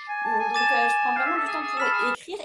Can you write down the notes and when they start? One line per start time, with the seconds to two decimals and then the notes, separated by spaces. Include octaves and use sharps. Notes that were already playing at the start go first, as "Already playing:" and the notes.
Already playing: D6 A6 C7
0.08 G#5
0.24 A5
0.39 G#5
0.54 D6 A6 E7
1.16 F5
1.26 E5
1.37 A4
1.47 G#4
1.62 G#4
1.77 A4 B5 F6 B6 E7
1.93 G#4